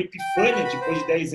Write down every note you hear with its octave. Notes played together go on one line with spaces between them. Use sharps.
G5
F#4
B4
B5
C5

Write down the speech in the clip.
epifânia, depois de 10